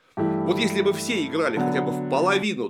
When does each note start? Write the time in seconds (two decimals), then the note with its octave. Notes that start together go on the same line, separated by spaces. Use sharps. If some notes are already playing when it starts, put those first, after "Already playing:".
0.17 G2 E3 A3 E4 G4
1.56 D3 F#3 B3